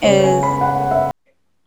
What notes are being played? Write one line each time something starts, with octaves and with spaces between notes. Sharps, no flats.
C#3 G#3 B3 C#5
G#5
B5
F#5
E5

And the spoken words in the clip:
is